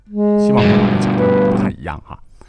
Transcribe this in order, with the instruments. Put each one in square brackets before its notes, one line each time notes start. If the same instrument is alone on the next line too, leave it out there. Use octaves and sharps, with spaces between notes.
[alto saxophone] G#3
[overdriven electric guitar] G2 B2
[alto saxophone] B4